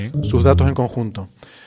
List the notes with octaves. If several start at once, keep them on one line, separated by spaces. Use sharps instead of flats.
D3
G#2
F2